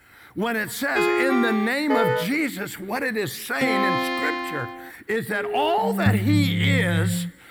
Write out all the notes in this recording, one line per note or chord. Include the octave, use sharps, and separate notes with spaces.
F4 G#4
G4
A4 B4 D#5
C4 F4
G#4
G3
G#2
F3